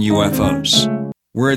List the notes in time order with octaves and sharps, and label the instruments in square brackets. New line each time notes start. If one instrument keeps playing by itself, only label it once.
[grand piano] E2 C3 D#3 G#3 [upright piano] D#4
[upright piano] D4
C4
C#4
[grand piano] C#3 F3 G#3 C#4 [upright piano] A3